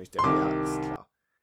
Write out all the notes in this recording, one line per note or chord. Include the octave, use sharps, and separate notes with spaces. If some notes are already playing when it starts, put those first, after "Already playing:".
C6
C2 C3 D#3 D6